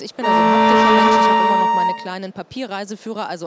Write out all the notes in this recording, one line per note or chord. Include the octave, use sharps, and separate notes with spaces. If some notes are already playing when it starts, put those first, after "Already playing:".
A3 D5 A#5